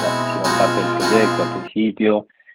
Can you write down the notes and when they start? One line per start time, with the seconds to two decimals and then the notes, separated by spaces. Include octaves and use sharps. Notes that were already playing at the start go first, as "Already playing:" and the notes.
Already playing: B2 G#3 C4 D#4 E4 F#4
0.44 B2 G#3 C4 D#4 F4 F#4
1.00 B2 G#3 C4 D#4 F#4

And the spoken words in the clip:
hicimos parte del proyecto al principio